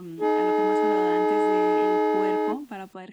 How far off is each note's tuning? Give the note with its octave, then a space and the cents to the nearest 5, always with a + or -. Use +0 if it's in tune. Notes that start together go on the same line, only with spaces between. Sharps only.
D#4 +0 G#4 +35